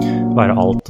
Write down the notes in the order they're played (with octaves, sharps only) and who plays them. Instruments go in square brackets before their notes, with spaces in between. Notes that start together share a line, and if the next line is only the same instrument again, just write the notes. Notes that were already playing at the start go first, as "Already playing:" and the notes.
Already playing: [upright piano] A#1 A#2 F#3 A#3 F5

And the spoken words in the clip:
være alt.